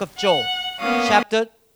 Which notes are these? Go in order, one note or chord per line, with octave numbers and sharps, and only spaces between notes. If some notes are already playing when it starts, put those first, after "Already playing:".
F#5
A#3 B3 C#4 F5 D#6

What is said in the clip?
of Joel, chapter